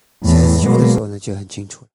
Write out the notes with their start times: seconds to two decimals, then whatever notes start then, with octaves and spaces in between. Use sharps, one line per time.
0.23 E2 A2
0.63 B2 F#3 G#3 A#3